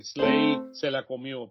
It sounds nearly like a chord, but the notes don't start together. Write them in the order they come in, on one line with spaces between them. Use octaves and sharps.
C5 A3 C4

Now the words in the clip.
Slay se la comió.